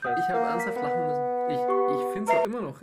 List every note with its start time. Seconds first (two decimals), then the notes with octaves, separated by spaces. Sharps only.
0.02 F#5 D#6 G6
0.33 A#3
0.60 B6
0.76 B3
1.68 G4 C#6
2.28 B4 E5 A#5 C7